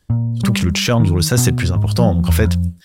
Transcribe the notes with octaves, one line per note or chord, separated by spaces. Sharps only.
A#2
G3
D#3
B2
G#2
F3
E2
F2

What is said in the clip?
Surtout que le churn sur le SaaS, c'est le plus important. Donc, en fait,